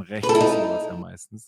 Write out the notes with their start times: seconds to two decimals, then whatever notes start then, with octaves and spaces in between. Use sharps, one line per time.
0.23 B4
0.29 A4
0.35 E4
0.41 D#4